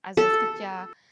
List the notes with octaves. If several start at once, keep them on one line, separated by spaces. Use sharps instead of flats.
A4